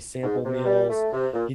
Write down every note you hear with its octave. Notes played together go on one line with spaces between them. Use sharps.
G#2
C3
G3
A3
C3
A#2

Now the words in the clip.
sample meals. He